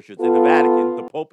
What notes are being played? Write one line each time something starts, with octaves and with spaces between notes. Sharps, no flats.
B3 F4 A4